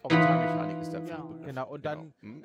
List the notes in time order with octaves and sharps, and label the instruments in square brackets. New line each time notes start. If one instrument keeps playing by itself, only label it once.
[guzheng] E3 D#4 F4 F#5 B5